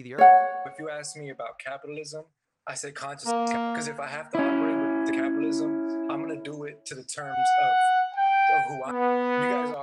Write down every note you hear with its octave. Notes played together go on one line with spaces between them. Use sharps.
C#5 F#5
A#3
C#4 E4
F#5
G5
B3